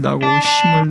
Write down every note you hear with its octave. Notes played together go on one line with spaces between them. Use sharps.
D4
D4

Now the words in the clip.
다하고 힘을